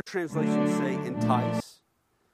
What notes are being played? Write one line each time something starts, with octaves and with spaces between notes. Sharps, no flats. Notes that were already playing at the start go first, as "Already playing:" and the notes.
D3 F#3 A3 D4
A#2 F3 A3 D4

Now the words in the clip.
translations say entice.